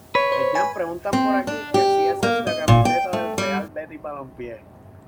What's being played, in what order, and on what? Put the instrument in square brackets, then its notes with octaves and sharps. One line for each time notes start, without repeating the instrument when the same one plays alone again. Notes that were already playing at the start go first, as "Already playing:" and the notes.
[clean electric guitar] B4 [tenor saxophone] C#5
[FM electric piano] C5
G#5
[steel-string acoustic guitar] C4
D4
G4
A#3
D#5
A#2
G5
A3
G3